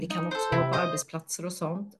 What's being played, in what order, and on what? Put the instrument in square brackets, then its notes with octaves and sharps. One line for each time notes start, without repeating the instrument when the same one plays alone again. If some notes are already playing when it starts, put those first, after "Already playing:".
[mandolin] D#4
A4 C5
[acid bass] C3 [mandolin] E4
[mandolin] C5 D#5